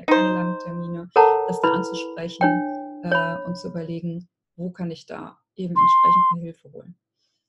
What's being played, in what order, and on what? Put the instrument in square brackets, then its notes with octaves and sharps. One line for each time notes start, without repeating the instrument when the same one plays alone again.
[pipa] D#4 C5
[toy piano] A4 A#4 C#5 F#5 A5 A#5
E4 B4 B5
D4 C#5 G5
C#5 B5
[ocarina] C6